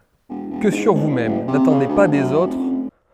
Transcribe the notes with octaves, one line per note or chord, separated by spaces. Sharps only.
E1
E1
G#2
A1
F#1
C3
C#3
D2
F#2
F1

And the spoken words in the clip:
que sur vous-même. N'attendez pas des autres